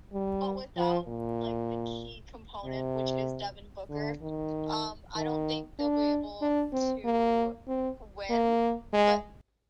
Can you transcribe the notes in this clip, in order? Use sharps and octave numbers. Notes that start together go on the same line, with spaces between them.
G3
F3
A#2
C3
D3
D#3
D#3
D4
D4
C4
A#3
C4
A#3
G#3